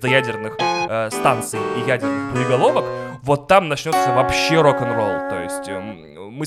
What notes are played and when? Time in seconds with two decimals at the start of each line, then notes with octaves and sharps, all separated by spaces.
0.07 A4
0.60 F3 F#5 G#5
1.12 E3 A3 B3 D4 G4
1.53 D#3 G3 A3 F#4 G4 A4
2.02 C#3 C#4
2.34 A#3 B3 D#4 G4 G#4
2.67 B2 C5
3.92 C#4 F#4